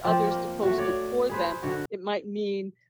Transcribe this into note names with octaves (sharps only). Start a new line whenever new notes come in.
F3 C4 D5 G5
A#3 A#4
A3 F#4
C#5 D5
G#4 B4 C5
D3 F#4